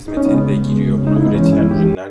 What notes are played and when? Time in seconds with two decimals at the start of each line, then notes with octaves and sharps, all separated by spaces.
0.08 D#4
0.17 C#4
0.26 C#2 C#3 G#3 B3
0.62 D#2 C#3 G#3
0.98 D#2 C#3 G#3 C#4
1.07 D#4
1.16 E4
1.25 B3
1.34 G2 E3 G#3 C#4
1.53 E4
1.71 E3 G#3 G4